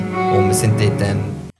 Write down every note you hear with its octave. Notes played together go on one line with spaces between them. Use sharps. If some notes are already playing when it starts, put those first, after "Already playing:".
Already playing: G#2 F#3
F#4
D#2 C#3 F#3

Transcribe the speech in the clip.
Und wir sind dort dann